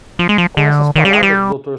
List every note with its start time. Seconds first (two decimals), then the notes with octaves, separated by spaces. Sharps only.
0.19 F3
0.29 G#3
0.38 F3
0.57 D3
0.96 D#3
1.05 G3
1.13 G#3
1.23 G3